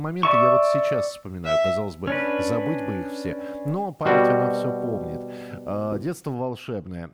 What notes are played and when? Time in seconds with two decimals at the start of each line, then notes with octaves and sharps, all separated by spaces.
0.23 D5 E5 C#6
1.45 E5
2.07 C#4 D4 B4
4.05 B2 G3 C4 F#4 A#4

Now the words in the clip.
моменты я вот сейчас вспоминаю, казалось бы, забыть бы их все. Но память, она все помнит. Детство волшебное.